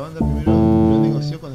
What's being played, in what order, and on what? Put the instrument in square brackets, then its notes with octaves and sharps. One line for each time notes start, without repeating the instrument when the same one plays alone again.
[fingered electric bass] C#2 D3 A3
[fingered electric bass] F2 C3 E3 [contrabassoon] A2
[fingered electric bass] D3